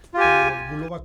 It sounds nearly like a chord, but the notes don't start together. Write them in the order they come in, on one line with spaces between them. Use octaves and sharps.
F4 G4 G#5